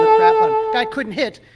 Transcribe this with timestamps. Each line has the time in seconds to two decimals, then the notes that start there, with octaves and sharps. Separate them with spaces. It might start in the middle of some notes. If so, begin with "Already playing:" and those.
Already playing: A4